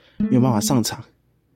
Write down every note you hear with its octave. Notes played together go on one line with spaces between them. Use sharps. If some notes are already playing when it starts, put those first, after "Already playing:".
G#3 A3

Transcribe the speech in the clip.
没有办法上场，